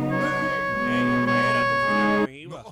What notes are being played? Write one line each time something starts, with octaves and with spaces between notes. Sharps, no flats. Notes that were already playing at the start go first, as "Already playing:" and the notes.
Already playing: C#3 F#3 B3 D#4
C#5
B2 G#3 B3
C#5
G#3 D#4 G#4